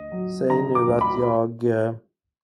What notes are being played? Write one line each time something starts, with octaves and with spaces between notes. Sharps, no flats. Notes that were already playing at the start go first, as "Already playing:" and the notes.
Already playing: D2 D#5
F#3
D3 A#5
D6
D2
B5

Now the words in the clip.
säg nu att jag eh,